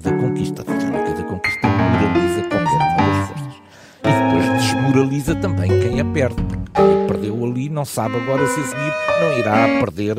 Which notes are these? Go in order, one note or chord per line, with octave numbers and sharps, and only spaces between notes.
B1 D3 F#3 A4
B1 C#3 A3 C#4
A#3 D#4 G#4
C7
G2
F#2
F2
F4
D4
A#5
G5
G2
A2 C4 A#4 G#5
G2 C#4
F#4 C5 C#5
F#2 A#3
A1 F#2
G3 G4 A4 D5 G5 G#5
C4
B4
D#5
D5
A#3 C#4